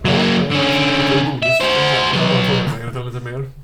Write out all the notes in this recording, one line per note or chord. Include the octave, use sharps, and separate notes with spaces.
F#3 A#3
D3 C#4
E5
F#4 C5
F#3 B3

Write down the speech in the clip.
Ja, eh, han fick ju lite bonus kan man säga. Inte Ja. bara tagen i vägen utan lite mer.